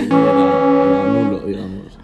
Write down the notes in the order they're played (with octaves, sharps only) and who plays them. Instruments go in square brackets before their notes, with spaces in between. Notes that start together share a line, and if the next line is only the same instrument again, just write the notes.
[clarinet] E3 [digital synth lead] C#4